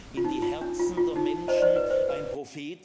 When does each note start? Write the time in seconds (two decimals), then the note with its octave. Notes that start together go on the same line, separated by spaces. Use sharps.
0.17 F4
0.24 D#4
0.42 F4
0.61 D4
0.79 F4
0.98 F4
1.16 D#4
1.48 C5 D#5
1.58 D5
1.62 C5 D#5
1.76 B4
1.90 C5
2.09 B4